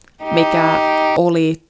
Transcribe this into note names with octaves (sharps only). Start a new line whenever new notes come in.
D#4 G4